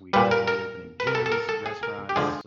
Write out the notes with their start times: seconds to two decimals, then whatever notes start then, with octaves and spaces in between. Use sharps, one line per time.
0.13 A#2 G3 B4
0.31 A#4
0.48 A#4
1.00 B4
1.07 A#4
1.15 A4
1.26 A4
1.32 A#4
1.49 A4
1.66 G#4
1.83 A#4
2.09 G4
2.16 D3 F3 G#3 G#4